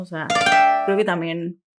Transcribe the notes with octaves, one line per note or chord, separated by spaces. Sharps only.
F5
D5
F5
G5
E5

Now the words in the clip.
O sea, creo que también